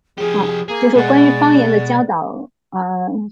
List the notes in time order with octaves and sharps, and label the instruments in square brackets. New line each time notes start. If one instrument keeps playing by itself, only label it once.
[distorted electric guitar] F3 G4 [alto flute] G#4
[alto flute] A#3 [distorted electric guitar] G#4
[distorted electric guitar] B2 [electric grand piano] G#3 F#5 [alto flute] D5